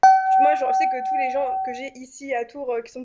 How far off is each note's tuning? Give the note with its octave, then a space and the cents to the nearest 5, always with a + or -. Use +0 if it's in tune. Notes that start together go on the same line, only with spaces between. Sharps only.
G5 -45